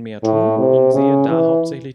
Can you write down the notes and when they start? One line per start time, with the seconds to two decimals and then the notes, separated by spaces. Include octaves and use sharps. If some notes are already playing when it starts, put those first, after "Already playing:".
0.23 A2
0.58 C3
0.94 C#3
1.29 E3